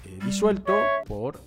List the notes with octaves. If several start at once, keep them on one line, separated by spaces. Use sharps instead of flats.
G3
C#5 E5